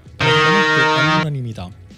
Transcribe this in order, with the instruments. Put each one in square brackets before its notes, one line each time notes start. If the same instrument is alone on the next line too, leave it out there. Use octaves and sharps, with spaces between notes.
[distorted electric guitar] D#3 [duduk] A#4